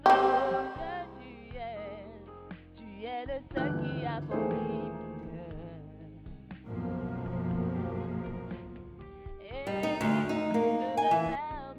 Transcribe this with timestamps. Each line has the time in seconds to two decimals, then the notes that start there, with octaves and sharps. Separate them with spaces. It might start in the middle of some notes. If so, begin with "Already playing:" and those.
0.06 C4 G4
3.55 G1 D#2 D3 E3 F#6
4.31 D#3 E3 A3 A#3 G#4 C5
6.67 B1 F#2 B2 F3 A#3
9.67 G3
9.83 D#4
10.01 D2
10.29 D#4
10.54 A#3
10.97 G#5
11.11 E3